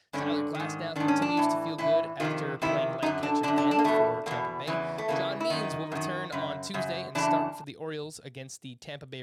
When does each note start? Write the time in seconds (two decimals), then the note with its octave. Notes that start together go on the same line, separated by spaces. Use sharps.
0.13 G2 D3 C#4
0.55 D#3
0.60 G#2
0.96 G#2 D#3 D4
1.08 C#4
1.22 D4
1.37 A2 E3
1.78 A2 E3 E4
2.20 F2 C3 D#3 F4
2.62 F2 C3 D#3 E4
3.03 F#2 D#4
3.06 D3
3.23 D4
3.43 D3 D4
3.48 F#2
3.58 D4
3.71 D4
3.79 A#3
3.84 E2 B2 A3
4.26 E2 B2 A#3
4.67 E2 C#3 E3
4.98 A3
5.08 E2 C#3 E3 A#3
5.40 E4
5.50 F#2 D#3 D#4
5.92 F#2 D#3
6.32 F#2 C#3
6.74 F#2 C#3
7.15 F#2 C#3 E3 D4